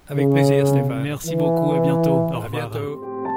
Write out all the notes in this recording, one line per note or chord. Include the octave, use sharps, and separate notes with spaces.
C#3
E3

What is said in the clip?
Avec plaisir, Stéphane. Merci beaucoup. À bientôt. Au à bientôt.